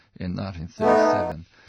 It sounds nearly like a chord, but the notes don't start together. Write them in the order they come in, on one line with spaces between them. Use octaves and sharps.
A3 B3 D#4